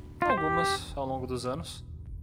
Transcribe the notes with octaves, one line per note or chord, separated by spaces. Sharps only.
F4
C5
G4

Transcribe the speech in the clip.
Algumas ao longo dos anos.